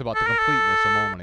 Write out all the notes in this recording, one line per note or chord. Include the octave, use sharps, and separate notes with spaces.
A4
A#4
A4